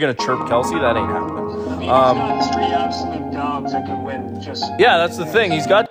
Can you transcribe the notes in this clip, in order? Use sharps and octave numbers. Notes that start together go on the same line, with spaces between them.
G#3 A#5 C#6
D#3 C6 D#6
A#5 C#6
F2 G#5 C6
G#3 A#5 C#6
F2 C#6 F6
C6 D#6
F2 A#5 C#6
G#3
D#3
G#3
G#3
F2
F2
F2 G#5 C6
G5
C#3
G5
G#3 F5 G#5
F2 F5 G#5
G5
G#3
G5
G#3 F5
F2
F2
C#3
F2
F2
C#3
F5
G2 G5
G2
A#3
G2
G2
A#3
G2 F5 G#5
A#3
G2
A#3
D#3
G2
G3 F5
C3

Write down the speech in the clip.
gonna chirp Kelce? That ain't happening. I mean, he's got three absolute dogs that could win. Just Um, Yeah, that's the thing. He's got